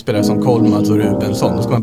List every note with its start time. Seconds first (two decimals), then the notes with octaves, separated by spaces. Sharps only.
0.14 G#2 D#3 G#3 B3 D#4
0.58 G#2 D#3 G#3 B3 D#4
1.00 C2 A#2 G3 C4
1.43 C2 A#2 G3 C4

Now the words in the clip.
spelare som Kolmats och Rubensson då ska man